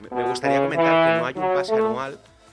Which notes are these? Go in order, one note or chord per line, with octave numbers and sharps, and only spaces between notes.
B2
C#3
E3
F#3
A3